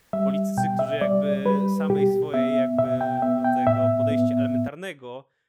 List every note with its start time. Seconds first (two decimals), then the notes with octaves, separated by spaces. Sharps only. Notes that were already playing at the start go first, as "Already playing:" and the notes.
0.13 G3 E5
0.57 B2 G5
0.79 E5
1.01 G3 D5
1.45 G3 B4
1.90 B2 G4
2.34 B3 E5
2.78 B2 E5
3.01 G5
3.22 B3 E5
3.44 G5
3.67 A2 E5
4.11 B3